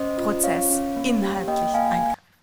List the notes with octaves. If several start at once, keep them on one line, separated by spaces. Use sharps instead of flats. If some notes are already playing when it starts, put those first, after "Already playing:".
Already playing: C#4 C5 D#5
F4
C#4 C#5 F5
C#4
A#3
G4
A#3 D#5 G5
A#3 F5 G#5
G#5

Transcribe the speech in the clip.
Prozess inhaltlich eingreift.